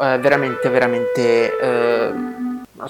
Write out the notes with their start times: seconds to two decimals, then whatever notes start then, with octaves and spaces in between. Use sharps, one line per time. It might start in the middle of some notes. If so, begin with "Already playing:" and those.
0.17 D5
0.32 B4
0.45 A4
0.59 B4
1.36 A4
1.65 G4
1.94 B3
2.08 D4
2.14 B3
2.33 B3